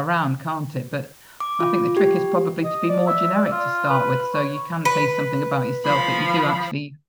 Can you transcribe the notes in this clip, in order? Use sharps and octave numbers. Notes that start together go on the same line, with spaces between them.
D6
F4
G4
D#5
D5
E5
D5
F4
B4
C#5
B4
F3 B5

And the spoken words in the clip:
around, can't it? But I think the trick is probably to be more generic to start with, so you can say something about yourself that you do actually